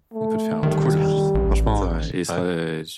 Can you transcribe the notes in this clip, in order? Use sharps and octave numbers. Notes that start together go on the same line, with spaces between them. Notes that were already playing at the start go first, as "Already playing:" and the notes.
A3
D#3 G3
A1